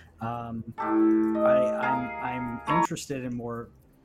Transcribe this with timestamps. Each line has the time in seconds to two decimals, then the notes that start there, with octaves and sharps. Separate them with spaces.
0.78 A2 G4 A4
1.35 D#5
1.83 G#4 A#4 F5
2.67 A3 E4 C#5 A#5